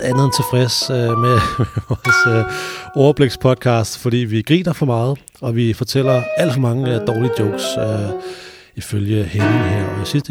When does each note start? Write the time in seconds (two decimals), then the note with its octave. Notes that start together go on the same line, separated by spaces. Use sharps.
0.12 B4
0.34 A#5
0.82 E5
1.09 D6
2.05 F#4 F6
6.04 D#5
6.82 D#3
6.95 G#3
7.09 G5
7.24 A#4
7.37 G3
7.52 C4
7.64 E5
7.78 C#5
7.91 F3
8.08 F#4
9.39 D3 E3 F#3 B3 D#4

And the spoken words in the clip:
andet end tilfreds øh, med, med vores uh, overblikspodcast, fordi vi griner for meget, og vi fortæller alt for mange dårlige jokes, ifølge Henning her. Og i sidste